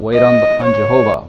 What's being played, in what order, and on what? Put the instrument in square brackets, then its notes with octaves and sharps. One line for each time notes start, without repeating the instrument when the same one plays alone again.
[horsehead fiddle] D#5
C#5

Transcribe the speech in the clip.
wait on, the, on Jehovah